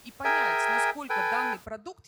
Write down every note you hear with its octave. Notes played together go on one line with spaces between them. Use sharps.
G#4 A#4 E5 G5 G#5
A4 B4 G5 G#5